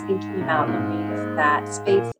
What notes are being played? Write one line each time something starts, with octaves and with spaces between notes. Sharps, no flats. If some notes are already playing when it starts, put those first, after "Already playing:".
Already playing: G#2
C4 G#4 F5 G#5
C3
A#2
G#2 C4 G#4 C5 F5 G#5
A#3 G#4 C5 D#5
G#4 F5 G#5
A#2 F4 A#4 F5 G#5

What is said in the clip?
thinking about the ways that space